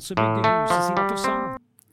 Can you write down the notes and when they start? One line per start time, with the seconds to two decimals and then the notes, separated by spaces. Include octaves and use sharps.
0.17 A2
0.44 A3
0.70 F3
0.97 G3
1.24 C4